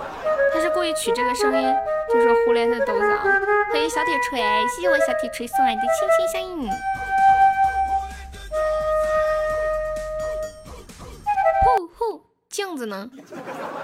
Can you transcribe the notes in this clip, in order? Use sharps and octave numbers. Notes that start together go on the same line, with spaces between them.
D#5
C#5
D#5
A#4
B4
G#4
E5
G5
D#5
A#4
C#5
B4
A#4
G#4
G4
G4
G#4
A#4
B4
B4
C#5
E5
D#5
G5
G5
E5
D#5
E5
G5
D#5
G#5
G5
E5
G5